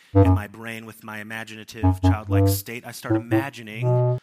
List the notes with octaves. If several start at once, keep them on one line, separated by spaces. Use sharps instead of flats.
G2
F#2
F#2
F#2
G2
A2
A2
B2